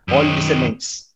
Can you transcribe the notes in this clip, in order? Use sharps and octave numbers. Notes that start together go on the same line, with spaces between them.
F#2 D#3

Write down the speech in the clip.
óleo de sementes.